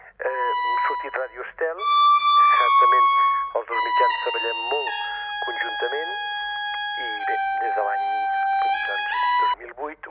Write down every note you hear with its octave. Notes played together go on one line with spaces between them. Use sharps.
B5
D6
D6
C#6
B5
A#5
G#5
G5
G#5
B5